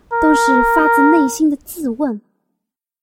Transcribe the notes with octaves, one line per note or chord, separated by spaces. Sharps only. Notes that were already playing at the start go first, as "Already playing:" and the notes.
A#4